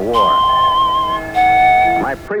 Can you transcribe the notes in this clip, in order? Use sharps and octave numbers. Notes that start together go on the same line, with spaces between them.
C6
F#5